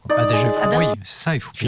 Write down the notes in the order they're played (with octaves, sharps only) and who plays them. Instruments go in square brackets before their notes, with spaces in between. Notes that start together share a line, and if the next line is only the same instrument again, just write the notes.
[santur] D#4 D5
G#3
G#3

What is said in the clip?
Quoi. Bah déjà, il faut, Ah bah oui, ça, il faut payer.